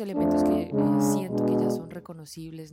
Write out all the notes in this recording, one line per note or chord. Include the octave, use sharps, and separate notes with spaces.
F2 F3 A3 D4
C#3 G#3 D4
B2 G#3 D4